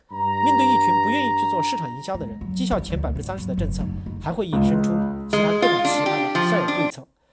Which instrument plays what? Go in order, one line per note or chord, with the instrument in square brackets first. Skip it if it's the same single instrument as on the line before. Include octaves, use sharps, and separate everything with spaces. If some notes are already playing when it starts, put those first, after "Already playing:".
[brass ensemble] G2 A#5
[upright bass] G#3
F#3
G3
D2
G#2
F#3
F#1
D#4
D#4
[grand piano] C#2
[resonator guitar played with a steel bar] G#3
F4
D4
G4
F3
D4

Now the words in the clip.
面对一群不愿意去做市场营销的人，绩效前百分之三十的政策，还会引申出其他各种奇葩的下游对策。